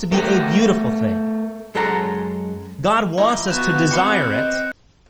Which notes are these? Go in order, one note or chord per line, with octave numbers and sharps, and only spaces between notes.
A3 A#4 F#5 G5
F#2 G#3 A4 C#5 F#5 A#5
F3 A#3 D#4 E4
B3 F#4 F#6 G6 E7
C4 G4 B4 F#5 C7 C#7
D#5